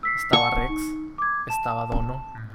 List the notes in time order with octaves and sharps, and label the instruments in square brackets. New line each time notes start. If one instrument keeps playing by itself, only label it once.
[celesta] E6 B6 C7
[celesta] F#5 A5 [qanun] C#6
[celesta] D#4
D6 G#6
A5 E7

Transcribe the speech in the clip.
estaba Rex, estaba Dono,